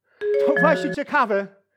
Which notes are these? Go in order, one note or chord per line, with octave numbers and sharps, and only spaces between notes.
G#4
C#5
F3
F#4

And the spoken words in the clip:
to właśnie ciekawe,